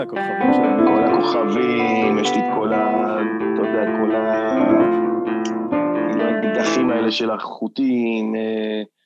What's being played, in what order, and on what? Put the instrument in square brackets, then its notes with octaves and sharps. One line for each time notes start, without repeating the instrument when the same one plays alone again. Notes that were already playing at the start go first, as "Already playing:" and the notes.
Already playing: [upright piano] F4
[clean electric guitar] G3
[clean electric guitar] B3 [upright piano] C4
[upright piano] D4
[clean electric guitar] D3
[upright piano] E4
[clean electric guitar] B3
[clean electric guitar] D3 [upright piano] F4
[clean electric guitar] D3
D3
B3
[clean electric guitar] D3 [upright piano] G4
[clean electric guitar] B3
D2
[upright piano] E4
[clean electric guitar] B3
[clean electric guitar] B1 [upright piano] F4
[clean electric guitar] A2
[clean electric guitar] A2 [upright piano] G4
[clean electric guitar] A3
[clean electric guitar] A2 [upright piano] F4
[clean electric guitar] A3
A2
[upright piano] C4
[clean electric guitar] F3 [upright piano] D4
[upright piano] E4
[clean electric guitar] A2 [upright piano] F4
[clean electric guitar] B1
A2
B1
[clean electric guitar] F3 [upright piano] D4
[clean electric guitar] A2
A3
A3
E3
A2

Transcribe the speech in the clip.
הכוכבים של הנינג'ה? כל הכוכבים, יש לי את כל ה... אתה יודע, כל ה... כאילו האקדחים האלה של החוטים, אה,